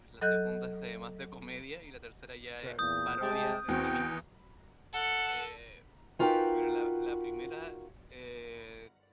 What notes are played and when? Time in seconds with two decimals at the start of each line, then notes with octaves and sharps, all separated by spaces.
0.21 F#3 A4 D#5 F#6 G6
2.79 E2 A#2 D#6 G6
3.21 C3 G3 G#3 G4 G5 A5
3.68 E2 C4 F#4 G5
4.94 A4 F#5
6.19 D#4 F4 F#4 A#4 B4 G5